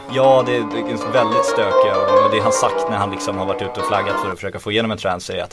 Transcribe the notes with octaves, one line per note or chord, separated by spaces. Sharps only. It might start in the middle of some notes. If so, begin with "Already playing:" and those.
Already playing: C#3
D3
D3
D3
D3
F3
D3
C#3 D5
A#3 C#5
C#3 C#5
F3 A#4
C3
C5
C3
F3 D5
D3 C5
C#5
D3
G3 C5
G3 A#4
B4
E3
D3
D3
D3
B2
B2
B2
A#3 F#4
G3 F4
A#3 F4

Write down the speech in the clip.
Ja, det är, det är en väldigt stökig övergång och det han sagt när han liksom har varit ute och flaggat för att försöka få igenom en transfer är att